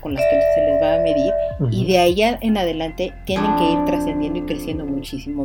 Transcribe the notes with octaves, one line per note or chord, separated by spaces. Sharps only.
D5 E5
F2 D4